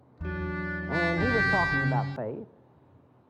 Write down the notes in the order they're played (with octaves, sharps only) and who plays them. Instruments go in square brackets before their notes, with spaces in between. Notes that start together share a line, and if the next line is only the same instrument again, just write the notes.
[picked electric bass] E2 F#3 [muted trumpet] D4
[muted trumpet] D4
[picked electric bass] G1 F#2 C3 [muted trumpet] G4
[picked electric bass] C#3 C#4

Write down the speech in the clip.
and he was talking about faith.